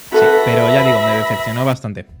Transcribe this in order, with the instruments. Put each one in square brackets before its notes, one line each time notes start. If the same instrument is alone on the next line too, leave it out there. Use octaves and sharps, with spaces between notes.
[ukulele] F#4 A4 B4 [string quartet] E5 B5 A#6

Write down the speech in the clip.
Sí, pero ya digo, me decepcionó bastante.